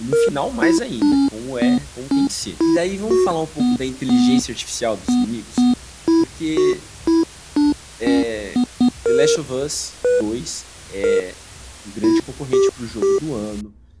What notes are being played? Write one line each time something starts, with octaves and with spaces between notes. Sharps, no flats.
A#4
E4
D4
C#4
B3
C#4
E4
F#4
B3
B3
B3
B3
E4
F#4
E4
D4
C#4
B3
B3
A#4
B4
A#4
E4
G4
G4